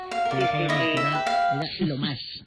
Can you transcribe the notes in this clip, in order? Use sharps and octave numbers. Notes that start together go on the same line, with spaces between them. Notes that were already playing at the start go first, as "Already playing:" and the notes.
Already playing: F#4
F5
A#4
D5
F5
E4 D#5
E5
G4 B4
F5